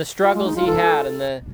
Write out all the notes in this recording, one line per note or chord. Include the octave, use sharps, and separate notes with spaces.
F4
G#3
D#4
F4
A4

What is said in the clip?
the struggles he had and the